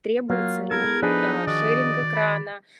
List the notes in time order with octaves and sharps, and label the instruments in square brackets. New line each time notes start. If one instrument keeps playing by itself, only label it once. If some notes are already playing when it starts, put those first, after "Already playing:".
[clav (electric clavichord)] F#3 A#3 [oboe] F4
[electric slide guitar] B3 E4 A4 [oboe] A#4 [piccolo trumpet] G#6
[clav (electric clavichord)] F3 D4 G#4 [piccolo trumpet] D#4 [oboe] B4
[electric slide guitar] D#3 F#4 [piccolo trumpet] D5 [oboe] D#5
[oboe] B5